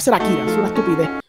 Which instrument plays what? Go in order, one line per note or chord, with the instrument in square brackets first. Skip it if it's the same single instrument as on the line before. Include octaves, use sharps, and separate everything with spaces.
[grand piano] A3 [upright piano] D#4 F#4
[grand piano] F3 [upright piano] F4 A4
[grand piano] C#4
C#4